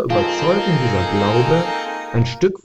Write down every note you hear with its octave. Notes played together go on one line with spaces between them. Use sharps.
F3 G#3 A#3 C4 D#4 G#4 A4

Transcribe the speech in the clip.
Überzeugung, dieser Glaube ein Stück